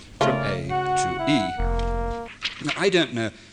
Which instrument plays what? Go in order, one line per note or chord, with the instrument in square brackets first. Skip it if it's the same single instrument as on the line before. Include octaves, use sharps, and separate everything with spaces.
[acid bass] C#3 [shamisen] A3 F4 [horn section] A#4 C#5 D5
[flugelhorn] F#4 [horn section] F#5
[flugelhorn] E4
[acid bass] F1 [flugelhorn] A#3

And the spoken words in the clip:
from A to E. Now, I don't know